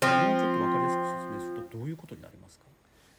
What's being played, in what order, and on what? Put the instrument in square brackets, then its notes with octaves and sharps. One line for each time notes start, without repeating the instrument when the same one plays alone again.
[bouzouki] F3 C4